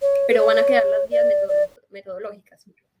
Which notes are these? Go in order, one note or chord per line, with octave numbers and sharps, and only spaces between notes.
C#5
B4
C#5
D5
D5